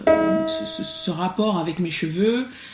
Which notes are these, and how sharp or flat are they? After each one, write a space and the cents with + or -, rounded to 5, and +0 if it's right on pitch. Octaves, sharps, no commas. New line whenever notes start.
E4 -45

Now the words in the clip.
ce, rapport avec mes cheveux,